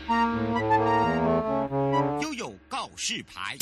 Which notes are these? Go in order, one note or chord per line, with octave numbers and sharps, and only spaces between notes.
A#3 A#5
A2
A2 B5
A5
A#3
A#5
E2
A3
C#3
C#3
D3 B5